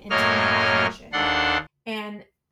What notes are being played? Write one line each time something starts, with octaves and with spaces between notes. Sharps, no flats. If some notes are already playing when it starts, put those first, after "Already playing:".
F#2 A2 A#3 C#5 D#5 F6
D#2 D4 A4 F#5 C6